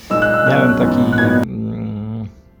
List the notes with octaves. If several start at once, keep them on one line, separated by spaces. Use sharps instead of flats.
A#2 G#3 D#4 E6
F#6
E6
B2 F#3 C#4 F#6
G#2 E3 B3 D#4
F#6
A#2 F#3 B3 D#4 G#6